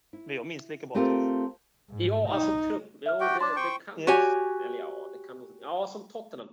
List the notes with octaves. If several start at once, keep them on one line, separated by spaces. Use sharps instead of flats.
E4
A3 C4 F4 G4 A4 A#4
G#2
D#4
E5 F6
F#4 G4 G5
D4 A5 C6 D6
C5 G5 C#6
F#4 G4 C#5 G#5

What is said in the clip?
vi har minst lika bra trupp. Ja, alltså trupp. Jo, det, det kan yeah. Eller ja, det kan. Ja, som Tottenham.